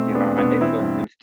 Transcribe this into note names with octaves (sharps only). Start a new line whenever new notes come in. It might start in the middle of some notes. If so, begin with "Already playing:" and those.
Already playing: B2 A3 C4
E2
B3 D4
E2
B3 D4
B2
E3 C4 E4
G2